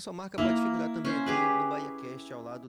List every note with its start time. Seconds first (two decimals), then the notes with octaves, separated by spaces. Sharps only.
0.38 A#3 E4
1.05 C#4 C5
1.26 G4 G#4 B4